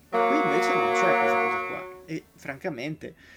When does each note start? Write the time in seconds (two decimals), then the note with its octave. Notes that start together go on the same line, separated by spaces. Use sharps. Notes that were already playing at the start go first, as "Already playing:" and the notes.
0.14 F#3 A#3